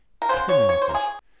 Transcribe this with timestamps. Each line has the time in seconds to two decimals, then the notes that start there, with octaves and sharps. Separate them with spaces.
0.22 A#4
0.29 C#3 F#3 C5
0.49 C#5
0.69 C#5
0.82 C5
0.89 A#4
0.95 G#4